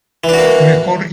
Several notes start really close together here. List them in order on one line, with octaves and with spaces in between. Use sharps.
E3 D4 F#4 A#3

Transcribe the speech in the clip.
mejor